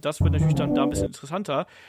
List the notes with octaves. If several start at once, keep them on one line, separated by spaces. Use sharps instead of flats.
F2 C#3
D#3 E3
C#3 F3 A#3
B3 D4
D2 G2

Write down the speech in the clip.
Das wird natürlich dann da ein bisschen interessanter.